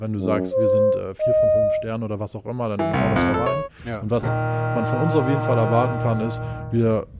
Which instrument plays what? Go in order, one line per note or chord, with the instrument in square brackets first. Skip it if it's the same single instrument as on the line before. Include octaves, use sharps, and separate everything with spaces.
[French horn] F#2
C5
D#5
[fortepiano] E3
C2
F2
A4
C#5
[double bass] A#2 D#3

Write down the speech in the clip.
wenn du sagst, wir sind äh, vier von fünf Sternen oder was auch immer, dann hau das da rein. Ja. Und was man von uns auf jeden Fall erwarten kann, ist, wir,